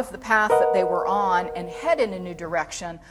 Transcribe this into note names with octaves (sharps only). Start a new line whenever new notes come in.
A#4 B4 D#5 F#5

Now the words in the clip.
of the path that they were on and head in a new direction,